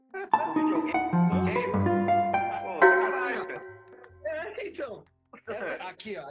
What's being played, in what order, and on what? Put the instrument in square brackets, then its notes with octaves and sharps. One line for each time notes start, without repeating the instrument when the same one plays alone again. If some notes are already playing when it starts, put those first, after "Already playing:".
[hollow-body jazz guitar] A5
D#4
E4
F#5
F3
F#2
B4
G2
F4
F5
G5
[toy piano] E4 F#4 C#5 F5 G5 C6